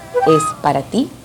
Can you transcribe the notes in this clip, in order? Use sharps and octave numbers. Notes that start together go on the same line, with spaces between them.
B4
G5
D#6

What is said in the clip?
es para ti